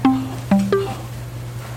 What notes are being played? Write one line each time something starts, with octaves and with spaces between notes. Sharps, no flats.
C4
G3
G4